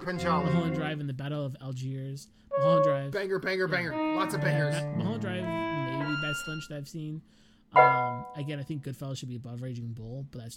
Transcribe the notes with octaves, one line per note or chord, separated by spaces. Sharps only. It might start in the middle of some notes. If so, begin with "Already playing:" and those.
F2 F3 C4 F#4 C5 F5
C#5
D#4
D3
A2
E4
F6
B4 D#5 F#5 B5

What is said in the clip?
Panchali, Mulholland Drive and the Battle of Algiers. Mulholland Drive. banger, banger, banger, lots of Yeah, bangers. Ma- Mulholland Drive, maybe best Lynch that I've seen. Um, again, I think Goodfellas should be above Raging Bull, but that's